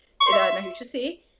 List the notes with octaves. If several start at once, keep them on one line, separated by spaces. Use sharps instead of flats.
C#6
C6
E5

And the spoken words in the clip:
na, na Rio 2C,